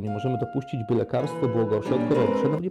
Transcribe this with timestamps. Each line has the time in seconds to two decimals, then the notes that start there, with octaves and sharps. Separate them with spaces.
0.07 F5
1.19 E3 B4
1.85 A#2 G3 C#4 D4
2.14 G#3 C4 A#4 B4